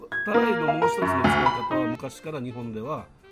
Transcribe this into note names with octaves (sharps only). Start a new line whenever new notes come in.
G#6
A#3
F5
A#4
F#2
D2
B5
D#4